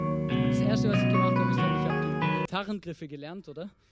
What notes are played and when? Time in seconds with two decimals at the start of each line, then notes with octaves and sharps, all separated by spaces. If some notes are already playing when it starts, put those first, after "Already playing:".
Already playing: D#2 D#3 F#3 C#5
0.29 C#2 B2 F#3
0.93 C#2 B2 F#3 D#5
1.14 C#5
1.36 B4
1.58 D#2 D#3 F#3 F#4
1.90 G#4
2.22 D#3 F#3 B4